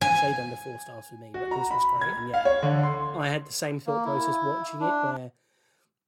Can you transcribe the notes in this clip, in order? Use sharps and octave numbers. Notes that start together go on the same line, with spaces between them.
G#5
F#4
A#5
B5
G#6
F5
C#5
D3
C6
A#3
E4
D4